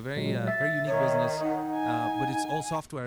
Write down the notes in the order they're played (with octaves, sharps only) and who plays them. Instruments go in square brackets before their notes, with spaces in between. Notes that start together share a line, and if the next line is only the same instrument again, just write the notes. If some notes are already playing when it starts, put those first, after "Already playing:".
[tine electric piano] A#2 F#3 G#3
[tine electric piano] E5 B6 [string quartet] A6
[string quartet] D#3 [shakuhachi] C#5
[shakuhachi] D#4 [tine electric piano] D#5 F#5
[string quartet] G#5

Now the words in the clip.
very uh, very unique business, uh, but it's all software